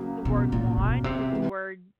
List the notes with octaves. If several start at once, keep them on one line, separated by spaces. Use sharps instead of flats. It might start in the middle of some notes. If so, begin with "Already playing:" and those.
Already playing: C#3 F#3 A#3
B2
A#2
B2
C3
E3 G#3 B3